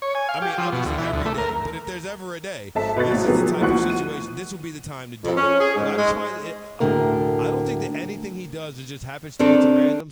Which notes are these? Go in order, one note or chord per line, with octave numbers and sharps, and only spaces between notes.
C#5
G#5
F5
G4
F3
B2
D2
E3
D2
A3
A#4
G#1 A4 E5 A5 B6
B2 B4 C#6 F#6 A6
G#1 A2
D#3 F3 F#3 B3 G#4
D2 E3 F3 F#5 C#6 F#6
D#7
F2
C#4
G#4
G#2
G#3
D2 A2 D3 G#4 A#4
D#3 C4 D4 A4